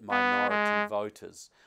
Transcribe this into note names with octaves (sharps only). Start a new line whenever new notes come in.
B3
G#3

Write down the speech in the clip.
minority voters,